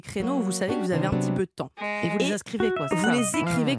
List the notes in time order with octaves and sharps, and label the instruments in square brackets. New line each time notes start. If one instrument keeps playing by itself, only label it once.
[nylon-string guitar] F#3 A#3 F#4
C#4 D4 F#4 G4 C#5
C3 D#3 B3 D4 C5
C3 F#3 B3 C4 D4
[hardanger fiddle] G#3
[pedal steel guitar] F#4
E5
D#4
F#5
D#5
E4
F5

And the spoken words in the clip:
créneaux où vous savez que vous avez un petit peu de temps. Et vous les inscrivez quoi Vous les écrivez Mmh.